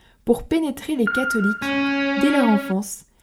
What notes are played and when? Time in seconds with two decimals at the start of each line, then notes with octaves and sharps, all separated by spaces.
1.07 F6
1.62 C#4 C#5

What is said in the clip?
pour pénétrer les catholiques dès leur enfance